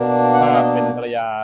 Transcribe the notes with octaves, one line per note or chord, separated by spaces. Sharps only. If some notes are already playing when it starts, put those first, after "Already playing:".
Already playing: B2 A#3 D4
F#5
D#5